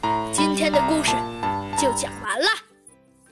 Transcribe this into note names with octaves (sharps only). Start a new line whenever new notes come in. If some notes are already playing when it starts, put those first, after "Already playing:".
A2 A#5
G3 B5
C2 A#5
A#2 A5
G2 A5
A5
G2 A#5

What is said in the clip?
今天的故事就讲完了。